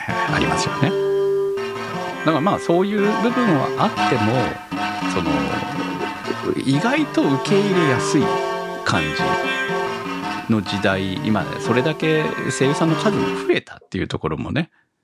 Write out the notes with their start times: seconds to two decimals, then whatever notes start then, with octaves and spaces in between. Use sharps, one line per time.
0.10 F3 A3
0.28 D3 G3
0.41 C4
0.46 F3 A3
0.64 D3 G3
1.57 A2
1.75 A2
1.87 G3
1.93 F3 A3
2.12 G3 C4
2.98 C4
3.04 F3 A3
3.29 C3 F3
3.46 D3
3.54 C3
3.78 A2
3.97 G2
4.15 G2
4.33 G2
4.71 F2
4.76 G2
5.01 F2
5.25 F2
5.49 G2
5.75 F2
6.00 G2
6.15 G2
6.24 A2
6.73 F3 A3
6.97 D3 G3
7.22 F3 A3
7.46 D3 G3
7.71 C3 F3
7.95 D3 G3
8.20 F3 A3
8.93 G3 C4
9.18 F3 A3
9.43 G3 C4
9.68 F3 A3
9.86 A2
10.05 F2
10.23 G2
10.66 G2
10.90 D3
11.16 D3
11.39 D3 G3
11.64 F3 A3
12.02 C4
12.15 A3
12.28 G3 C4
12.62 F3 A3
12.87 D3 G3
13.12 F2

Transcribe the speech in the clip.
あありますよね。だからまあそういう部分はあっても、その、意外と受け入れやすい感じの時代、今ね、それだけ声優さんの数も増えたっていうところもね、